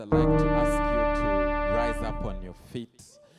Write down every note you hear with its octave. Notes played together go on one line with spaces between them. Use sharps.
D1 D#3 D4